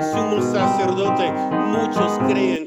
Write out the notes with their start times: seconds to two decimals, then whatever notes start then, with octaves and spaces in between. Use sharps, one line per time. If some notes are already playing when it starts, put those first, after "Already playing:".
Already playing: D#3
0.13 G#3 B3
0.36 B2
0.58 G3 C4 D#4
0.82 B2
1.04 G3 C4 D#4
1.28 D#3
1.51 G#3 B3 D#4
1.74 D#3
1.96 G#3 B3 D#4
2.20 C3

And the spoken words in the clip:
sumo sacerdote. Muchos creen